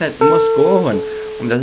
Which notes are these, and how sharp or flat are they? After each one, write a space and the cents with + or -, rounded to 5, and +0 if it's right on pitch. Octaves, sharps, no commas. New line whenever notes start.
A4 +40
A4 -30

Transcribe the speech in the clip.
halt immer scoren. Und das